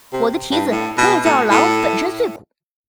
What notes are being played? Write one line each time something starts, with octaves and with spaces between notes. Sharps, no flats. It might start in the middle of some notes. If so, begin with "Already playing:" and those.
C3
G2
A2
B2
A2
A2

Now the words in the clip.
我的蹄子可以叫狼粉身碎骨？”